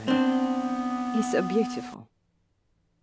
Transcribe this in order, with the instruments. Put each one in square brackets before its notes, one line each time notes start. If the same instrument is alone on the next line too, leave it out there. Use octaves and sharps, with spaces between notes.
[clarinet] B3 [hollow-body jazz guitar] C4 D4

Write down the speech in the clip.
him. He's so beautiful.